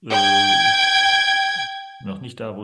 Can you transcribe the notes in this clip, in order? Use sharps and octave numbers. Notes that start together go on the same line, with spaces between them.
G5 G#6